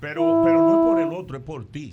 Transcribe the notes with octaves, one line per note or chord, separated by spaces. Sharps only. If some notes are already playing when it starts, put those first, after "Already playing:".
E4